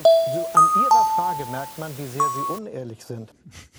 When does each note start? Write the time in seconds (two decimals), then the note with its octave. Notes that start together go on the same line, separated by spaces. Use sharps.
0.05 E5
0.57 D#6
0.91 A5
2.20 C#6